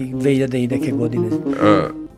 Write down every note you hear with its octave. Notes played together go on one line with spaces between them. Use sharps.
C3
C#3
D#3
C#3
D#3
F3
D#3
C#3
D#3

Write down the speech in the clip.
2000 i neke godine. e,